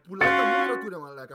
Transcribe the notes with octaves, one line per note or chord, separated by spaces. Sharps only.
C#4 F4 F#4 F5 A6 C#7